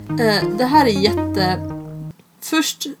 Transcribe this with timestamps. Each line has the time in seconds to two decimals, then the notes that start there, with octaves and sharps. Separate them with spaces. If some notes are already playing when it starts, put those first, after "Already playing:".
Already playing: G#2
0.09 D#3 D#4
0.41 D#3 F3 F4
0.74 F#2 D#4
0.96 C#4
1.07 F#2 F4
1.17 D#4
1.39 D#3
1.70 D#3